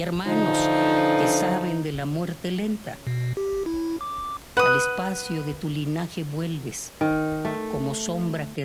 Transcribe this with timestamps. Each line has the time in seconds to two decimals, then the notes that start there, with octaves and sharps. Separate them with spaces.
0.26 D3 E3 F3 D#4
3.07 B2
3.37 G4
3.66 E4
4.01 D6
4.57 B4 F#5 D#6
7.01 D#3
7.45 A3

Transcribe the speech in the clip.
hermanos que saben de la muerte lenta? Al espacio de tu linaje vuelves como sombra que